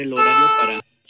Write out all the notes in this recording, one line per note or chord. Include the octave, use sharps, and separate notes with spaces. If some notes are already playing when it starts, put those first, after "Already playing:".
A4 E6